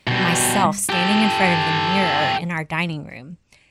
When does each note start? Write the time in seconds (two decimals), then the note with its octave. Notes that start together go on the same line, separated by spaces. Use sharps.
0.07 B2 G3
0.90 G4 A4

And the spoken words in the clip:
myself standing in front of the mirror in our dining room.